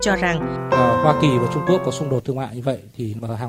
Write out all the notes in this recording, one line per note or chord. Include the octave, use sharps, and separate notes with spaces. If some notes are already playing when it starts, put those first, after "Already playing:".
Already playing: B4
F3
C3
E2 C5
F1
F3
C3 C#5